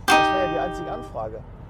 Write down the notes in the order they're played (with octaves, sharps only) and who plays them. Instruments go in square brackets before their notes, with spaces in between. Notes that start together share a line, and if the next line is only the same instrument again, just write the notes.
[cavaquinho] D#4 F#4 G4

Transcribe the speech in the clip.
Das wäre ja die einzige Anfrage.